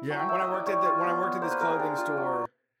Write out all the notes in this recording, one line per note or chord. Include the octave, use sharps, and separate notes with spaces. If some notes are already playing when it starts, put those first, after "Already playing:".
Already playing: E4
F#3 G#5
G5
E4 E5
D#5
A#3
D5
G3 C#5
F4
B3
B3
A#3 C5
B4
A#3 A#4
G#4
D4 G4
F4
F#3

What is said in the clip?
Yeah, When I worked at the when I worked at this clothing store